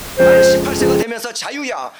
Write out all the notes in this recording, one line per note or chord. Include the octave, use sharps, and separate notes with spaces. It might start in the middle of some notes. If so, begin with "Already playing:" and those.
F2 C#3 F3 G#3 C5
C#3 F3 G#3